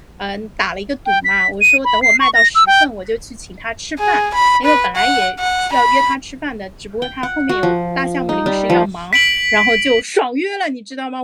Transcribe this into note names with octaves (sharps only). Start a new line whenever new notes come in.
G5
B6
D#7
B5
C7
C#6
A#6
E6
G5
G#4
B5
B4
F#5
F#5
B5
G5
F#5
F#4
F3
D#4
G3
F3
B6 D7 F#7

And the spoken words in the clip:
嗯，打了一个赌嘛，我说等我卖到十份，我就去请他吃饭，因为本来也要约他吃饭的，只不过他后面有大项目临时要忙，然后就爽约了，你知道吗？